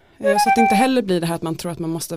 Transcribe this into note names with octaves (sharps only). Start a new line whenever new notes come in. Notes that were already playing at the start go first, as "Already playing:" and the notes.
C#5
G#5
G5
G5